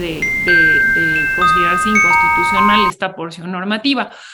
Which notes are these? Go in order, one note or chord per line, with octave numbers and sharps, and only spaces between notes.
C7
G6
E7
D#6
C#7
A#5
C6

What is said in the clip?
de, de, de considerarse inconstitucional esta porción normativa.